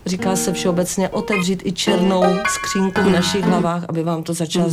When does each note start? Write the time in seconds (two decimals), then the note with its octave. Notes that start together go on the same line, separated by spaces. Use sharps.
0.19 D#3 A#3
1.12 A#4
1.32 C6 D#6
1.87 F3 A3 F7
2.22 G4 D#5
2.45 C#6 F#6 G#6 C7 D7
2.96 F#2 F#6
3.43 G#3 A3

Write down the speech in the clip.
říká se všeobecně, otevřít i černou skřínku v hmm. našich hlavách, aby vám to začal hmm.